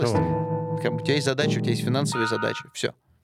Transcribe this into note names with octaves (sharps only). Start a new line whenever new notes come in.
A2 D#3 E3 B4 A5
A#2 D#3 F#3 G#3
A#5 D#6 F6 F#6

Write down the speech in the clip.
Целом... Как бы, у тебя есть задача, у тебя есть финансовые задачи. Все.